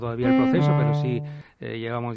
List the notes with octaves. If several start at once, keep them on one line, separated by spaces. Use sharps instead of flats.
C4
D3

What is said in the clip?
todavía el proceso, pero sí llevamos